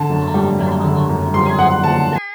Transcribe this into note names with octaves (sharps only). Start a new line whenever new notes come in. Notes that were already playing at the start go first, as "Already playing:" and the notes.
Already playing: D3 A5
F#2
G3
F#2
D3
F#2
G3 C6
F#2 F#5
D3 A5